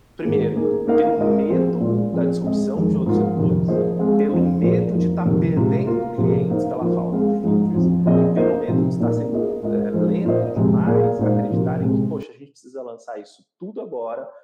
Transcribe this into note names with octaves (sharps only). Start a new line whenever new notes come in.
G#2 D#3 A#3 G#4
A#3 D#4 G#4
A#3 D#4 A#4 F5
G#3 F4 A#4 D#5
F3 C4 G#4 C5
A#2 G#3 F4
F3 C4 G#4
G#3 C4 G#4 D#5
F2 D#3 G#3 D#4 G#4
G#2 F3 A#3 F4
F2 C3 D#3
F3 A#3 G#4 C5 D#5
G#3 C4 G#4 F5
F2 F3 C4 F4 C5
A#2 F3 A#3 G#4 C5
F2 F3 A#3 D#4
F2 C3 D#3 A#3
C3 G#3 F4
A#3 F4 A#4
C3 F3 A#3 G#4
A#3 D#4 C5 F5
F3 A#3 F4 C5
G#3 C4 G#4 F5
G#2 F3 G#3 D#4
F2 F3 C4
A#2 F3 C4 G#4 D#5
A#3 F4 C5 D#5
C3 F3 C4 D#4
A#2 A#3 D#4 A#4
A#3 F4 G#4 D#5
G#3 F4 A#4 D#5
F3 G#3 D#4 C5
A#2 A#3 F4 C5 D#5
F2 C3 G#3 C4
A#2 A#3 G#4 F5
A#2 G#3 D#4 C5 F5
C3 F3 A#3
C3 G#3 C4